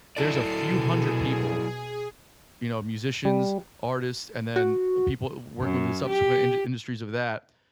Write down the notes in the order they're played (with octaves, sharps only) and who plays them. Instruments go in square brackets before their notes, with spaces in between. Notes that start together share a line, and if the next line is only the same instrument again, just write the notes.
[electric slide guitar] F#3 E4 D5 [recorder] A4 [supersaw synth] C7
[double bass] B2 [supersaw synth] G#4
[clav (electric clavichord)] G3
[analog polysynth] F#4
[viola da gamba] F#2
G4